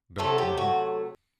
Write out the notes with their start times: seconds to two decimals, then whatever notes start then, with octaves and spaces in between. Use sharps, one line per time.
0.18 C3 F#3 A3 A4
0.38 G4
0.58 F#4